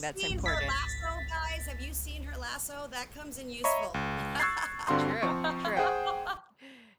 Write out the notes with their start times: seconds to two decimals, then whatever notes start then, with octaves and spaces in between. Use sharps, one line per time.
0.30 G#1 C#2
0.46 A6 B6
3.64 C#5 D#5 E5 A#5 B5 C#6
3.94 C#2
4.40 C#6 E6 F#6 G#6 A6 C7
4.88 G2 D3 C4 F#4 F5 C6
5.22 F3 C4 C#6
5.77 G#4 C5 F#5 G5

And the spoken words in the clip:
that's important. Have you seen her lasso, guys? Have you seen her lasso? That comes in useful. True, true.